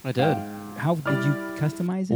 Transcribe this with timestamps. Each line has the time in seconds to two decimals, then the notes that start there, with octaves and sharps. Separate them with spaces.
0.19 G#2 F5 G5
1.06 G3 E4 D5 F6